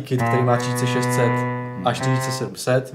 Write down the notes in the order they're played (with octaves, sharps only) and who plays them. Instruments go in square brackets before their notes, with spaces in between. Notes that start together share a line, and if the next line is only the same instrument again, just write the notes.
[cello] A#2
B2
C3